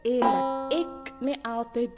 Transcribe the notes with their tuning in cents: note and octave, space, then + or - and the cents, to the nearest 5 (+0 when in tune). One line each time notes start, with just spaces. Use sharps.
C4 +40 B5 +0